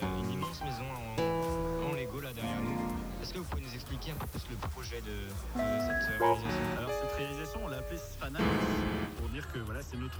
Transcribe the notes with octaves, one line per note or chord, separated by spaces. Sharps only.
F#2
C6
G5
E3
F2 D3 F3 G#3 A#3 F4
B3 E5
G#6
F4 A#4 C#5 G#5 A#5 B5
D#2 F#3
G#4 D5
B1 G#2 E3 F3 G#3 A3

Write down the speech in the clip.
une immense maison en, en Lego là derrière nous. Est-ce que vous pouvez nous expliquer un peu plus le projet de, cette réalisation Alors cette réalisation, on l'a appelée Spanahus pour dire que voilà, c'est